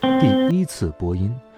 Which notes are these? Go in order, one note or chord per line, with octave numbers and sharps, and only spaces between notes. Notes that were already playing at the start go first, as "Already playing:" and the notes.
C4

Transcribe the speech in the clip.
第一次播音，